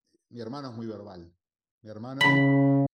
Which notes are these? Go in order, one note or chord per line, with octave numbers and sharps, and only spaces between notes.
C#3 B5